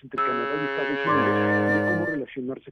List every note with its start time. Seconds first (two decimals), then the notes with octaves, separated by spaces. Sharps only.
0.18 C#3 E6
1.07 G#2 A#4 D5 C6 D6 G#6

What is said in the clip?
entre Canadá y Estados Unidos de cómo relacionarse